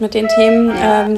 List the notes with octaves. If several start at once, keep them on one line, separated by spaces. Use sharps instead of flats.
E5
A#3 G5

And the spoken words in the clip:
mit den Themen, Ja. ähm,